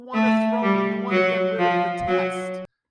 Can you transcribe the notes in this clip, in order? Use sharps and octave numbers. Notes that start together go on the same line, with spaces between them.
A3
G3
F#3
F3
F#3